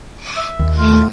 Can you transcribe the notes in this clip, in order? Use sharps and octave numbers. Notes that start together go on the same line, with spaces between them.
E5
D#2
A3 F4